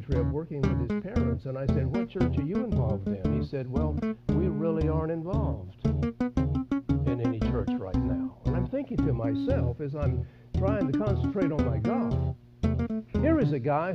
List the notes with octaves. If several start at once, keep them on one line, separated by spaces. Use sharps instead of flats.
D#2 C#3
D#2 C#3 G3
G#3
E2 C3 A#3
E2 C3 A3
A#3
E2 C3 B3
C#4
A3
E2 C3 G#3
G3
G#3
D#2 D3 A3
D#2 D3 A#3
A#3
A3
D#2 D3 G#3
D#2 D3
D#2 C#3
D#2 C#3 A3
A#3
B3
D#2 C#3 C4
C4
C#4
D#2 C#3 C#4
C#4
C4
C2 B2 A3
B3
C2 B2 C4
C2 B2
C2 B2 C#4
C#4
E2 B2
E2 B2
E2 B2
C#4
C4
D4
E2 B2
C#4
C#4
E2 C3 B3
A#3
E2 C3
E2 C3 A3
A#3
A3
E2 C3 G#3
D3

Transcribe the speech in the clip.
trip working with his parents. And I said, What church are you involved in? He said, Well, we really aren't involved in any church right now. And I'm thinking to myself as I'm trying to concentrate on my golf, here is a guy